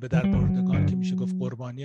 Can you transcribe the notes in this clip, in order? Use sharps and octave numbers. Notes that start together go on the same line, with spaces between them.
E3
G3
G1 F#3
G2 D3